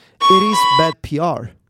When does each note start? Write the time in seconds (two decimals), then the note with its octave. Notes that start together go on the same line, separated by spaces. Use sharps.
0.21 C#6
0.53 B5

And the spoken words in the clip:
it is bad PR